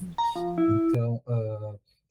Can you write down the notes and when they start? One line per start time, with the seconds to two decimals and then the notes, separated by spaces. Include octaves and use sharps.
0.18 A#5
0.36 F3
0.58 E4